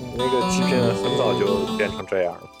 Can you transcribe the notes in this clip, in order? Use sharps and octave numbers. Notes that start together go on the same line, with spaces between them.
B3
F#3
D4
G2
B2
B1
A3
A3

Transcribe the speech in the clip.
那个极品很早就变成这样了。